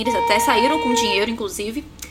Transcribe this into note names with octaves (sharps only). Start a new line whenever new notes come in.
A#4